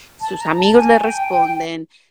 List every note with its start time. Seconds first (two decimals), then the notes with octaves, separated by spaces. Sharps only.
0.20 A5
0.39 A#5
0.58 A5
0.75 G#5
1.03 G5
1.30 G5